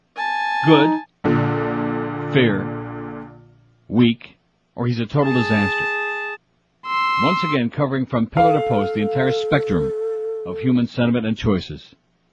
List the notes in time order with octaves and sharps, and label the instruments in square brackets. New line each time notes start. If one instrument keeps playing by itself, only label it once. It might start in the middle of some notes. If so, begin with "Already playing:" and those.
[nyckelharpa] G#5 A5
[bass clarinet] D#4
[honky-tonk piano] A#1 A#2 D3
[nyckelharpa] G#4 A5
[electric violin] C6 E6
[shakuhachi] A4 [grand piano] F5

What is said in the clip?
Good. Fair. Weak. Or he's a total disaster. Once again, covering from pillar to post the entire spectrum of human sentiment and choices.